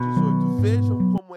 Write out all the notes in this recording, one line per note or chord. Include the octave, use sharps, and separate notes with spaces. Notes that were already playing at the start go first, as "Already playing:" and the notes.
Already playing: B2
D#3 F#3
G#2
F#3